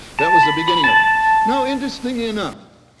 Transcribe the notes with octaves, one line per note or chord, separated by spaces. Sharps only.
A5
B5
B5
A5
A5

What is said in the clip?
That was the beginning of it. Now, interestingly enough,